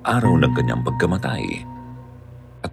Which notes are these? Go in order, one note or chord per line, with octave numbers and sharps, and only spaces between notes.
B2 A#5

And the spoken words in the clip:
araw ng kanyang pagkamatay. At